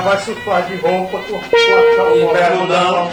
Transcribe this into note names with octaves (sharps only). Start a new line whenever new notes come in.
A#4